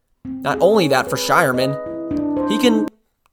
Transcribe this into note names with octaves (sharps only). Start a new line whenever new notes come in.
C4
G#4
C#5
B4
D#5
E4
D4
C5
D#4